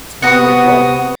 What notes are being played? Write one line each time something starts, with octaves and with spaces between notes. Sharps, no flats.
C3 B3 F#4 F#5 D#6